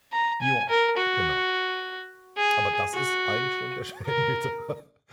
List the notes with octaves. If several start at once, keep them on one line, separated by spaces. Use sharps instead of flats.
A#5
G#5
A#4
F#4
G#4
F#4
A#4